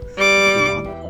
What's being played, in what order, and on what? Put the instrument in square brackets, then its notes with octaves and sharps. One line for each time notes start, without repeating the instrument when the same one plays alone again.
[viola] G3 D6